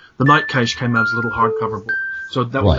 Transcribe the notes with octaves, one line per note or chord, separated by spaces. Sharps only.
A6
F6
A4
G6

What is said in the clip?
the Night Cache came out as a little hardcover book, so that would Right.